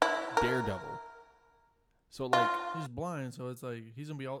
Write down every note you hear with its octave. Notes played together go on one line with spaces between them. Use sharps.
E4
A#4
F4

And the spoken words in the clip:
Daredevil. So like He's blind, so it's like he's gonna be all.